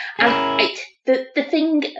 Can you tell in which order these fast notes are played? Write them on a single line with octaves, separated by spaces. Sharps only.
G#4 C#4 A#4 E4